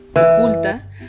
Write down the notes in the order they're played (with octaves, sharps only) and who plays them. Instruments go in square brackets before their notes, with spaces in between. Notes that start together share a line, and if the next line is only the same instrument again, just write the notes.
[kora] E3